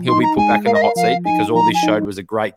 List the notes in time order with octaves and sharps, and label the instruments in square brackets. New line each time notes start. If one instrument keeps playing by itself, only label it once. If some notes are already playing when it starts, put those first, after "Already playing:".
Already playing: [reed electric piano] F3
[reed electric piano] D#4 [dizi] C6
[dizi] A#5
[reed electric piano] G#3 [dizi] G#5
[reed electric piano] A#4 [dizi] F5
[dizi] D#5
F5
[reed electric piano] F3 [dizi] F5
[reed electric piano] D#4 [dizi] G#5
[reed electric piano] F3 [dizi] A#5
[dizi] G#5
[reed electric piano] D#4